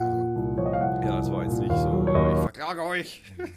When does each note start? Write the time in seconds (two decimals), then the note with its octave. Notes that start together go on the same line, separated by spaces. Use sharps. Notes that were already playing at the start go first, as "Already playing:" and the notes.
Already playing: A#2 F#5
0.13 A#2
0.36 C2
0.58 F3 C#5
0.66 D#5
0.73 F5
0.81 C2 F#5
1.03 C2
1.25 C2
1.47 A#2
1.69 D#2 F5
1.92 F#3
2.07 C#5
2.15 D#2 D#5